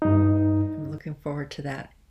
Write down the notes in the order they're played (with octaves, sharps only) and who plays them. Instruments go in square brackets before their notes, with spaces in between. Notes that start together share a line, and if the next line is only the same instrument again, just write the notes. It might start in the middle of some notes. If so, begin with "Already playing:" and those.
[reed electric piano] G2 D#4